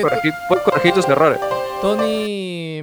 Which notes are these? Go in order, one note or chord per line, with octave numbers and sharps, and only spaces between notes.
F5
D5
C5
G4
G4
D5
C5
D5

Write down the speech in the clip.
corregir, puedes corregir tus errores. Tony